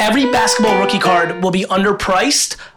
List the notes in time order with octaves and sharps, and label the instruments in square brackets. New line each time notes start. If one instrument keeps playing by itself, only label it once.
[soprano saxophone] B4
[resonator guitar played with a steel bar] B3 G4
F4 A#4